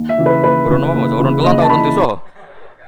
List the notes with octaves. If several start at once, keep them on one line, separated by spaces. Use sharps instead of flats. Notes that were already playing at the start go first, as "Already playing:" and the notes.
Already playing: D#2
E5
C#3 E3
B4
D#2 B4
C#3 E3
D#2
C#3 E3
D#2 D#5
A5
C#3 E3 B5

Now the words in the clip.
Urun apa mas? Urun kelon atau urun dosa?